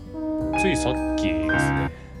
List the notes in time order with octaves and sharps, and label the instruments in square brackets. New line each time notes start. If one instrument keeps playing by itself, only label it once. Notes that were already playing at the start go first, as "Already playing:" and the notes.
[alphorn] D#4
[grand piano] G#5 D#7
C#2 G6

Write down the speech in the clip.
ついさっきですね、